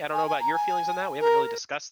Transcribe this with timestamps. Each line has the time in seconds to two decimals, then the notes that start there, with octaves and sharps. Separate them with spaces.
0.13 G#5
0.27 G#5
0.40 A#5
0.53 G#5
1.20 A#4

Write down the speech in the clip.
I don't know about your feelings on that. We haven't really discussed